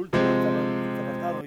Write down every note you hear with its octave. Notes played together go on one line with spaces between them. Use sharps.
C3 F3 G#3 C4